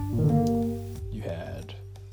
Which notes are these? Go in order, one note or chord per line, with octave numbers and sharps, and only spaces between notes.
A#2
D#3
D3
A#3